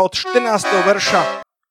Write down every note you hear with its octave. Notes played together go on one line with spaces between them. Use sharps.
F#4
C#4 E4 F#4 C#5 D#5 G5
G3 C#4 C5 E5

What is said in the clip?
od 14. verša.